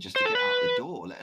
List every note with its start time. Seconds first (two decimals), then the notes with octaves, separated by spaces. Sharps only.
0.16 C5
0.25 A4
0.35 B4